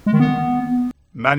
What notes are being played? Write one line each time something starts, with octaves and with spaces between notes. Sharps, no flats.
G#3
D#3
B3